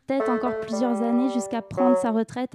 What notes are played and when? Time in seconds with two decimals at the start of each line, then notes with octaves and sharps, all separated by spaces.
0.20 A3
0.46 A3
0.73 G3
1.77 F#3